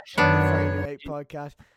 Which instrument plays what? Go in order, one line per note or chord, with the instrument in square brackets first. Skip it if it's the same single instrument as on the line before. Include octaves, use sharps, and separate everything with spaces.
[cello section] F#2 D#3 C#5 [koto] B3 D4